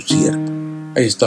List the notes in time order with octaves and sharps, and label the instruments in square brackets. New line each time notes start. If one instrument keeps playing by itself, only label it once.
[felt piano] D#3